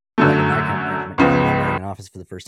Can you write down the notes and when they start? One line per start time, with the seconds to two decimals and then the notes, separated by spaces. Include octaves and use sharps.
0.18 F#2 D3 F#3 A3
1.18 C#2 C#3 F3 B3